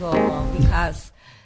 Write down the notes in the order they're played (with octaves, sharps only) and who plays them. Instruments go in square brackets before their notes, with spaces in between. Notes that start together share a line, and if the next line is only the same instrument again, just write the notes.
[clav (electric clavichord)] D#2 D#3 G#3 C4